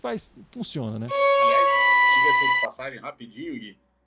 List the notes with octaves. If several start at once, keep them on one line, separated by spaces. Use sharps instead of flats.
C#5
B5